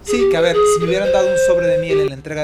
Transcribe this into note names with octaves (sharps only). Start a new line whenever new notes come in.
G#4
G4
B4
G#4
G#4
B4
C5
G4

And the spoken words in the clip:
Sí, que a ver, si me hubieran dado un sobre de miel en la entrega